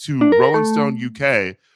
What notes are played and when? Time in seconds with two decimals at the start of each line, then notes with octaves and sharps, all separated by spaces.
0.21 D4
0.32 A#4
0.43 A#4
0.54 A3